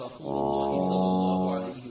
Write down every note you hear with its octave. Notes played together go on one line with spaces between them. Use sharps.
C#2
F#2